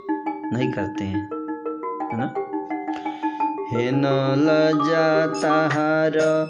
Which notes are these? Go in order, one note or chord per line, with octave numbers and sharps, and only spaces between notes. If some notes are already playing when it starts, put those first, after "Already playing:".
Already playing: G4
D#4
D#4 G#5
D#4
D#4
D#4
D#4
D#4
A#4
D#4
A#4
F#4
D#4 G5
G#5
C5 G5
G4 G5
D#4
D#4 F#5
D#4 G5
D#4 G#5
D#4 A5
D4 A5
G4
B4
D4
G4
D4
D4
D4
D#6
D4 D6
B4
G4 D#6
D4
D4 D6